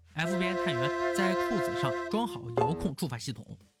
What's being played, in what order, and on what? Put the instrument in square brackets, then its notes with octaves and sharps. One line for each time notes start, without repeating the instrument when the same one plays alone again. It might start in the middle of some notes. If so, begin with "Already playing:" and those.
[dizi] F4 [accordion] C5 E5
[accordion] E2 [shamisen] G#4 A5